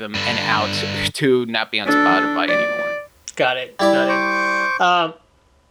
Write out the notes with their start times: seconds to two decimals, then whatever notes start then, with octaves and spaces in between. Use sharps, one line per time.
0.15 G2 D3
1.85 D4 A4
2.48 D5
3.80 G3 E4 D5
4.09 C5 C#6 D6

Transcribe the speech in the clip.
him an out to not be on Spotify anymore. Got it. Got it. Um,